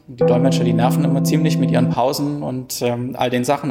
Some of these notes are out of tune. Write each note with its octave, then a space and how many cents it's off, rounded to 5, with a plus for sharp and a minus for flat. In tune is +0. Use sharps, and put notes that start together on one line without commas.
E3 +0 C4 +0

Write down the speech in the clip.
Die Dolmetscher, die nerven immer ziemlich mit ihren Pausen und ähm, all den Sachen.